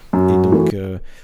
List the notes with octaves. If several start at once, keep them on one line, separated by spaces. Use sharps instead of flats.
F#2 F#4
E3 A3